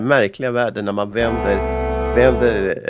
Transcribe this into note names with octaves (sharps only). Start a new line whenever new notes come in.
C2 A3 B3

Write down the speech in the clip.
märkliga världen när man vänder vänder,